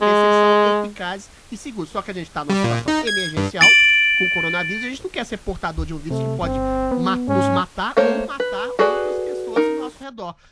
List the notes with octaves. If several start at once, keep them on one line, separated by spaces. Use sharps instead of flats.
G#3
G3
A#2
D#4
G#6
G2
A6 D7 F#7
C3 A3
G1 C4
B3
G#2 C#4
A3 A#3 C5 C#5
B4
F#4 G#4 A4 B4 D5
D#4 A#4